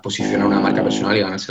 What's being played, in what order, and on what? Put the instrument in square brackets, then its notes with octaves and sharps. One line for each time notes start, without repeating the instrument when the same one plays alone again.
[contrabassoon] G#1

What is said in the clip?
posicionar una marca personal y ganarse